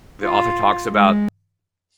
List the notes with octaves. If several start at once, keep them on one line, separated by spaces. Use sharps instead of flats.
F4
G#3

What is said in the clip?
the author talks about